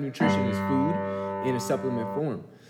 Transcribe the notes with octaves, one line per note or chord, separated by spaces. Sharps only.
G2 C7 F#7